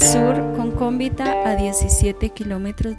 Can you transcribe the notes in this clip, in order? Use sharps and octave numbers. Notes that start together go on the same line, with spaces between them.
D3 A#3
G3